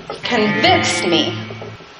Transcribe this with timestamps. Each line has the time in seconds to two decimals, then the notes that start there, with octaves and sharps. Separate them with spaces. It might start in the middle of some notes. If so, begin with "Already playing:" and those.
0.24 G3
0.35 F3 A3
0.45 D3
0.54 A#2
0.64 G2
0.73 A2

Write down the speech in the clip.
convicts me.